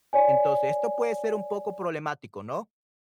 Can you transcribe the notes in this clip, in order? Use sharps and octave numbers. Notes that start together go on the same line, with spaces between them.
C#5 D5 G#5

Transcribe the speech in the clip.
Entonces, esto puede ser un poco problemático, ¿no?